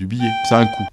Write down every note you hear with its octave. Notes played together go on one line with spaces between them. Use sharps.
G5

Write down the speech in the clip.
billet. C'est un coût.